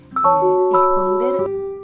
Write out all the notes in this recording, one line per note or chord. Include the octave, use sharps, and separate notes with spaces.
E6
C#5 A5 C#6
F#4
F#4
C#5 B5 E6
C#5
F#4
C#5